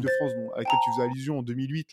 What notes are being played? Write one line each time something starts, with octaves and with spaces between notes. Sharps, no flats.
C5 A6
G5 A5 A#5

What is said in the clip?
de France dont, à laquelle tu faisais allusion en 2008.